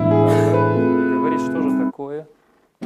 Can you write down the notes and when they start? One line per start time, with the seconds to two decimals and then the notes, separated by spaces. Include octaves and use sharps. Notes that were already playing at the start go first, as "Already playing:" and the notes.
Already playing: A2 E3 G#3 B3 D4 E4
0.11 G#4
0.32 A4
0.54 B4
0.73 A3 C4 F4 A4
1.57 G3 C4 D#4